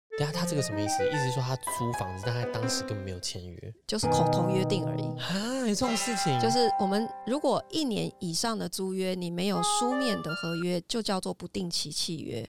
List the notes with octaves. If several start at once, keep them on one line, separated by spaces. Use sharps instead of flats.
A4
F3
D#5
D#4
G5
B4
A5
B5
G#5
B4
B3
C4
B2 D#3 G#5
G3 C4
G#4
D5
F6